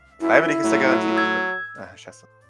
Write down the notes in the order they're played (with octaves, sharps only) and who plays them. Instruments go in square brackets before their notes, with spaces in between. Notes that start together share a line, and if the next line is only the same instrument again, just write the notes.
[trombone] F#2 [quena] E4
[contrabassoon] A2 [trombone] F#3
[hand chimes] E6 G#6